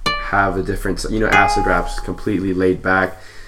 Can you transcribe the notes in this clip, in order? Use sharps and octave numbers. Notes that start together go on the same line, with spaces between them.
D5
G#4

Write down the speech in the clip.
have a different. You know, acid rap's completely laid back.